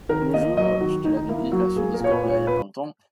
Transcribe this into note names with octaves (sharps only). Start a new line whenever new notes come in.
D#3 A#4
A#3 D#5
F#3 D#5
D#3 F#4
D#3 D#4
D#4
A#3 E4
F#3 F#4
A#3 G#4
A#4
A#2 C#5
B4
A#2
C#5
B4